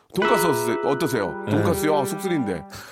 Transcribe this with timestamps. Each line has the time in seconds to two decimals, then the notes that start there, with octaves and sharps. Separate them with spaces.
0.22 F4 G#4 B4 E5 A#5
1.17 G3